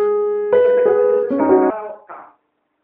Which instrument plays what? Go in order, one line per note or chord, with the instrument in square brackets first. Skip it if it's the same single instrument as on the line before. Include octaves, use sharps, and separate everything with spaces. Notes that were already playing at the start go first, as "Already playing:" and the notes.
Already playing: [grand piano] G#4
B4
G#4
C#4
D#4
F#4